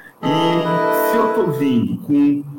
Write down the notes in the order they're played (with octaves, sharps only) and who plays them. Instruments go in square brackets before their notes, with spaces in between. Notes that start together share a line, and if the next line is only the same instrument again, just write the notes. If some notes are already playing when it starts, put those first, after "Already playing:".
[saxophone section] G2 A#3 D#5 [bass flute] E3 [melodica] G#4 A4
[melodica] E4 B4 [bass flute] A4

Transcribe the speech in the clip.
E se eu estou vindo com